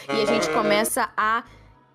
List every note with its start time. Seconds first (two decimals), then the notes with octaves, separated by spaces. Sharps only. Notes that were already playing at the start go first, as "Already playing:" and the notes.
0.09 C#3
0.27 C#3 D#4
0.39 F3
0.46 D#3
0.54 F4
0.63 D#3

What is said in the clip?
e a gente começa a